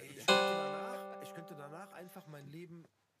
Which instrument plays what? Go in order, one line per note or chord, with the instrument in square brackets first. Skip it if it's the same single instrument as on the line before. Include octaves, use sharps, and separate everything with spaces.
[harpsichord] G3 C5 F#5 G#5